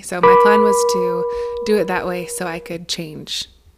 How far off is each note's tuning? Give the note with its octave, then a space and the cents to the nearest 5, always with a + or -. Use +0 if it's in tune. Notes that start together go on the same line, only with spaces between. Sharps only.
A#4 +40 B5 +0 D6 +0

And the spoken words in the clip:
So, my plan was to do it that way so I could change